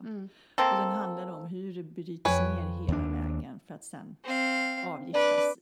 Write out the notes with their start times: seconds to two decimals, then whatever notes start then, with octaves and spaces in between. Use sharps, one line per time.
0.58 A#3 C4 A4
2.25 F2 B4 C#5 G5 G#5
2.88 D#2 D4
4.24 C4 F5
5.14 D4 B4 D6